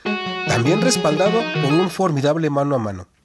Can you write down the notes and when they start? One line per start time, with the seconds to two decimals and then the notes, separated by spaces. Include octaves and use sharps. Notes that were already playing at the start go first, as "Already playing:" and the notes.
0.06 G#3 F#4
0.26 F#3
0.47 D#3
0.66 D#3 G#4
0.80 F3
0.95 F#3
1.11 F#3
1.17 G#4
1.26 F3 F#4
1.40 D#4
1.55 D#3 F#4
1.70 G#4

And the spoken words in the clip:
También respaldado por un formidable mano a mano.